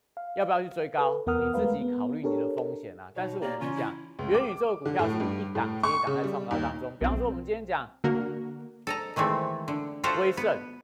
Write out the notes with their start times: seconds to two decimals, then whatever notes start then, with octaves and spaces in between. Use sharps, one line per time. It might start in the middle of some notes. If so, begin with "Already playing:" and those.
0.17 F5
0.98 A4 B4
1.26 E2 B3 A#4 F#5 D#6 F6
1.54 G#3 A3 A#4 B4 F5
1.82 B3
2.23 D4 G4 A4 A#4 C#5
3.16 B2 D#4 C#5
3.41 A#3 G4 C#5 D5 A#5
3.61 C#3 E3 C#4 F4
3.76 E4
4.19 C#2
4.34 D6
4.85 D3
4.99 A2
5.20 G2
5.55 A2
5.83 C#6
6.07 C#3
6.24 G3
6.51 D#2
7.01 B1 C4
8.04 D3 A#3 F#4 A#4
8.87 A4 D#5 A#5
9.16 D#3 E3 G#3 A3 C4
9.68 D3
10.04 F4 F#4 A4 C5 E5 F#5
10.37 B3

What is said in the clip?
要不要去追高？你自己考虑你的风险啊。但是我们讲。元宇宙的股票是不是一档接一档在创高当中？比方说，我们今天讲威盛，